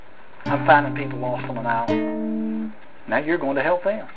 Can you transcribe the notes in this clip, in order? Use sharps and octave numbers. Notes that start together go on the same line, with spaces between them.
C3 D4
A3 D#4